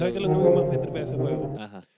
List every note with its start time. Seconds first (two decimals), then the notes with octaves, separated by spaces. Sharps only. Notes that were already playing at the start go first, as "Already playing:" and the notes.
0.22 D#3 F#3
0.37 C#3 F3
0.53 C#3
0.68 C3
0.79 A#2
0.91 A#2
1.03 C3
1.14 C3 D#3
1.25 C3 D#3
1.37 C#3